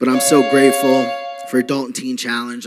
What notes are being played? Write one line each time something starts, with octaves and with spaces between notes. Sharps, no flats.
C#5 F5